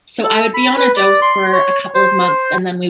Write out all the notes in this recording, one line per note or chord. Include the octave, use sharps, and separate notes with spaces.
A4
B5
B4
D5
C6
C#5
C5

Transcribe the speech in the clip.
So I would be on a dose for a couple of months and then we